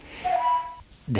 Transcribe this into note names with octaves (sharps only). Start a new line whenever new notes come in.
F#5
F5
B5